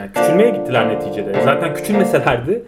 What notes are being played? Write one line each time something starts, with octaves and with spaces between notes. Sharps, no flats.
D3 F3 A#3 D4
D3 F3 A#3
D3 F3 A#3
D3 F3 A#3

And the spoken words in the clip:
Yani küçülmeye gittiler neticede. Zaten küçülmeselerdi.